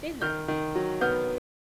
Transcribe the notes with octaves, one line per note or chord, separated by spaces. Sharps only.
D#3 F6 G6
D#3
F#3
B3 F6 G6